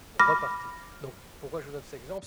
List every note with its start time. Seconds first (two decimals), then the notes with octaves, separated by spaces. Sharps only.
0.20 B5 D6 F6 A#6